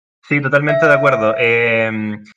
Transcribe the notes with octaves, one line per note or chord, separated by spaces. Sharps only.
E5